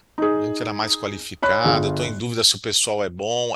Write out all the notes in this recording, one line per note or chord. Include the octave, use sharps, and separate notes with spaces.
D#4 G#4
C#5 B5 F#6
G1 F4 G#4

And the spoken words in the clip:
a gente era mais qualificada, eu estou em dúvida se o pessoal é bom.